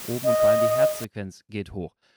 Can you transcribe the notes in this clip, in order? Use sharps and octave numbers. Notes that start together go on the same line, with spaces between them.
D#5